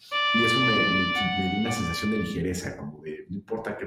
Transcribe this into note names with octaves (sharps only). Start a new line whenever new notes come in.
D5
F#5
D5